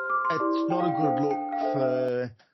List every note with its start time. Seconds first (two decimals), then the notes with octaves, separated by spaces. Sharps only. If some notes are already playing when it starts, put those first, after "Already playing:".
Already playing: G4 C5 C6 F6
0.10 D6
0.25 C6
0.40 E4 G4 D5
0.70 G5
0.80 F5
0.88 G5
1.00 D4 A4 C5 F5
1.31 G5
1.52 F5
1.61 D4 A4 C5 E5
1.81 E5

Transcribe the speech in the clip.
it's not a good look for